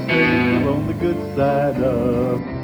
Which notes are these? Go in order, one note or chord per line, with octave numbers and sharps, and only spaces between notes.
B2